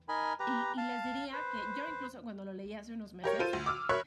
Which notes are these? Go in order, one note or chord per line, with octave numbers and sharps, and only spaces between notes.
D#4 A#4 D#5 G#5 B5
G4 B4 A#5
F5 A5
B4 C5
G4 A#4 C#5
F4 A4 C5 D#7
D2
D6 E6 F6
A#4 C#5 E5 B5 C#6 F#6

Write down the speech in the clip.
Y, y les diría que yo incluso cuando lo leí hace unos meses,